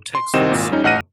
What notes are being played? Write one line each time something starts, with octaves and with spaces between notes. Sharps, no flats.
C6
C2 D#3 C4 G4 D#5 E7
G#1 A#2
G3 C#4 D#4
A1 D#5 F#5 F6 A#6 D#7